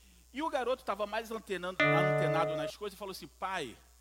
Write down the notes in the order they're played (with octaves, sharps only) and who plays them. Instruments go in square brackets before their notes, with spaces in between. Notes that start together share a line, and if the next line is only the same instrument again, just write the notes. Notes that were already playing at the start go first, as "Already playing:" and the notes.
[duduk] D3 [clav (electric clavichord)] D4 [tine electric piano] D#5